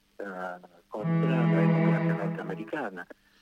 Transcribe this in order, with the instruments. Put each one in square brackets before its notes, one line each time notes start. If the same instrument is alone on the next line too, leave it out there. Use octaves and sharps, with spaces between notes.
[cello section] E3 G#3